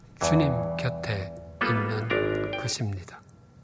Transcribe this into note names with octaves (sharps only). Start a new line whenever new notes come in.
E2 G2 E3
G3 A#3 B3 F4 A4 B4
G#1 D4 A#4 A#5
G5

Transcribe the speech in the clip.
주님 곁에 있는 것입니다.